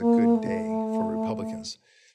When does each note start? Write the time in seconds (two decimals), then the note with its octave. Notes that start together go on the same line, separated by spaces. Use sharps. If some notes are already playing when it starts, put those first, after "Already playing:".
Already playing: A#3
0.35 A3